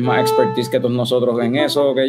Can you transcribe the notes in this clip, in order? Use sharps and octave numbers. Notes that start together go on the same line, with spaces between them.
A4
G4
E4
A4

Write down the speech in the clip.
más expertise que todos nosotros en eso que